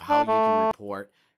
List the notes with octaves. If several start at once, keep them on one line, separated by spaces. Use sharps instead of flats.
D4
A3